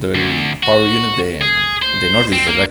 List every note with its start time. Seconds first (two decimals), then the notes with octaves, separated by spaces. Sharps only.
0.15 D2
0.63 F#4
1.41 G#4
1.82 C5
2.32 C4
2.47 A#3